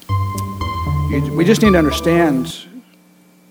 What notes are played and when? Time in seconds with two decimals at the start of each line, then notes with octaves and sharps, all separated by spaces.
0.09 G2 C6
0.35 G2
0.61 E2 C6
0.87 D3
1.13 D3
1.39 D3
1.65 D2 D6
1.91 E3
2.16 E3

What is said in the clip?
you, we just need to understand